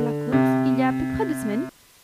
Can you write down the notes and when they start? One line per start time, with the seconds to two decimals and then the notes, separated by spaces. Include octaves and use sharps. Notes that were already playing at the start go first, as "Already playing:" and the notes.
Already playing: D3
0.32 C3